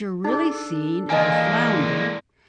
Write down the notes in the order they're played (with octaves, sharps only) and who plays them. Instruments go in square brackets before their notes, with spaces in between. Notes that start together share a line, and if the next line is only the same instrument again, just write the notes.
[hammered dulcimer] D4 A4 [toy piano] D#4 G#4
[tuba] E3 [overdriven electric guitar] G#3 A#3 [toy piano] D#5 F5 G#5